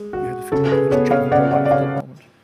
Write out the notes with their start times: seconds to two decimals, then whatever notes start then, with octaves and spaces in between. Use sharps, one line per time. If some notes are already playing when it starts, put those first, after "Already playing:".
Already playing: G#3
0.13 F#4
0.52 C#3 A4
0.72 G#4 B4
0.91 B3 A4 C#5
1.11 C#5 F5
1.31 C#3 D5 F#5
1.51 D5 F#5
1.65 D5
1.71 C#3 C#5 F5